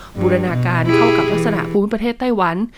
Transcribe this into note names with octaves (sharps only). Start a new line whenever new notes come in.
G2
B2
E4 G4 G#4
E3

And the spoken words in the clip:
บูรณาการเข้ากับลักษณะภูมิประเทศไต้หวัน